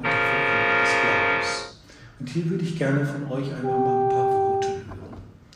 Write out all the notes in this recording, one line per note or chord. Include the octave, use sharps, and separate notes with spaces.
C#3 F3 A#4
G4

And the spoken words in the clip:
und der Vollender des Glaubens. Und hier würde ich gerne von euch einmal mal ein paar Worte hören,